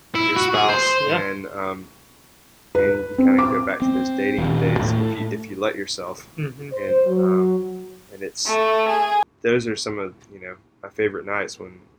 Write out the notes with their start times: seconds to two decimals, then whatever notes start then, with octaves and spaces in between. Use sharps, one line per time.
0.15 E4
0.36 F#4
0.54 G#4
0.70 C5
2.75 B4
3.18 C4
3.38 D6
3.82 C4
4.38 D#1
4.79 A2
6.72 C5
7.06 F#3
8.46 A3
8.87 G#4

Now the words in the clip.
your spouse, Yeah. and um, and you kind of go back to those dating days if you if you let yourself hmm and um, and it's those are some of you know my favorite nights when